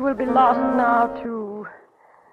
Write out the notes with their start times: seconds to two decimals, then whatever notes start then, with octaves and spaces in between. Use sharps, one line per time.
0.18 A4
0.27 A#3 A#4
0.39 A#3 C#5
0.50 D#5
0.57 C4 F5